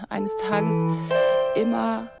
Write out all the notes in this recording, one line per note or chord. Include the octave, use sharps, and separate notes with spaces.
A4
E3
C5 D5 E5 G5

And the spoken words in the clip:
eines Tages immer